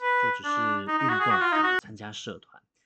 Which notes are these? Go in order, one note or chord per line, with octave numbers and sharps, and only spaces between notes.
B4
D4
D#4
D#4
F#4
G#4
F#4
F4
D#4
F#4